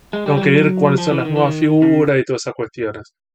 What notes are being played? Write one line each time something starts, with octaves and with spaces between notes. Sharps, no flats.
G#3
G3
G3
F#3
F3
E3
D#3
E3
D#3
C#3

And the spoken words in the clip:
tengo que ver cuáles son las nuevas figuras y todas esas cuestiones.